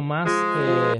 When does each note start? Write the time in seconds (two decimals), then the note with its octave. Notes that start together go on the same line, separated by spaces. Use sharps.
0.25 F3 G#3
0.67 F3